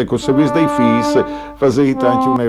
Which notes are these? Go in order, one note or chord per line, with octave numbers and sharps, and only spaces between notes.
D4
C4